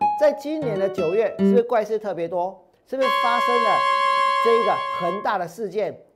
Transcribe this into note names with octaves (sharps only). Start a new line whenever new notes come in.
G#5
D#3
F#4
E5
G3
C#5 C6